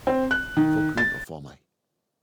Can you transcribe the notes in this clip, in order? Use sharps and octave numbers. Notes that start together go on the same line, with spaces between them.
C4
F#6
D#3
A6